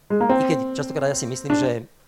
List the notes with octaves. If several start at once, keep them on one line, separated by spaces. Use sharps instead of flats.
G#3
A#3
C4
D4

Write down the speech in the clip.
i keď častokrát ja si myslím, že,